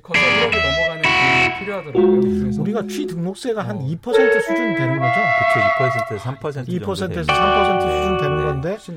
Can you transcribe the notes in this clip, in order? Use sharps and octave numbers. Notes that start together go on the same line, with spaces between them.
G#4 D5
E5
E4 F#4
G#3 F4 F#4
A4 A#4 C#5
E4 E5
E5 F5 C#6
F#4 D5 G5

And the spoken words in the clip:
커서 1억이 음. 넘어가는 비용이 필요하더라고요. 그래서 우리가 취등록세가 한 어. 2% 수준 되는 거죠. 그쵸 2%에서 3% 2%에서 3% 됩니다. 수준 네, 되는 네. 건데